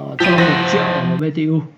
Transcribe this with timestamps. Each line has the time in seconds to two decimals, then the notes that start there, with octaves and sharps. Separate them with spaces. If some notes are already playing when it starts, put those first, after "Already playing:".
0.20 F3 E4 G4 D#7
0.38 F3 E4 C5 F#5 A#6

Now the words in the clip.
cho 1 triệu BTU